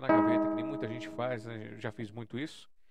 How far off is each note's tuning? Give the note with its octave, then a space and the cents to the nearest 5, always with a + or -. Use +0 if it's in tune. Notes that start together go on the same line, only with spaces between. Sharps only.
G#3 -10 D#4 +40